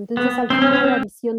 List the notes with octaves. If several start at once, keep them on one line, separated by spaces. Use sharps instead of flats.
B3
C4
C#4
C#4
C4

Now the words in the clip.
Entonces, al final, la visión